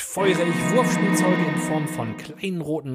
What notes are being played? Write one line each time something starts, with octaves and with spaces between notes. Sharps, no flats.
D#3 F3 F#3 A3 B3 D#4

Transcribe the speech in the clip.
feuere ich Wurfspielzeuge in Form von kleinen roten